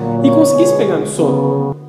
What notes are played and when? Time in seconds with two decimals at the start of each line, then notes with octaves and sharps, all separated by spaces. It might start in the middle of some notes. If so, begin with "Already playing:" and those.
Already playing: A#2 F#3
0.15 C#5
0.48 B2 G#3
1.15 C#3 F#3 B3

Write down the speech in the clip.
e conseguisse pegar no sono.